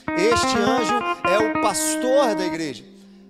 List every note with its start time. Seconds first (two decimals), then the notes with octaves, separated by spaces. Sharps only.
0.08 D#4
0.32 F4
0.43 C4
0.55 A#3
0.67 C4
0.78 D#4
0.89 G#4
1.01 F4
1.25 F4
1.40 D#4
1.55 D#4
1.71 D#4